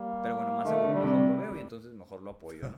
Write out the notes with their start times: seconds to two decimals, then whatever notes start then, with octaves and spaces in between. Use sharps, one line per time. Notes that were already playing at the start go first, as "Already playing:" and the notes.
Already playing: G3 A#3
0.64 D#3 A3
0.84 D3
0.94 G3
1.03 C3